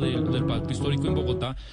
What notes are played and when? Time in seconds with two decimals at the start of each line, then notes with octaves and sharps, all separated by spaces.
0.01 F#2 E3
0.15 D#3
0.27 C#3 E3
0.41 E3
0.55 F#2
0.81 C#3
1.07 E2 F#3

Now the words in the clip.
del, del pacto histórico en Bogotá,